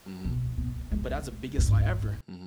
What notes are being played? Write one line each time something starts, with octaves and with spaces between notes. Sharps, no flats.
B2
B3
G#3
G#2